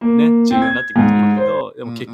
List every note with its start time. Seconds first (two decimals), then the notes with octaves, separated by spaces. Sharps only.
0.01 A#3
0.51 C4
0.62 G#6
0.96 G#2
1.36 C5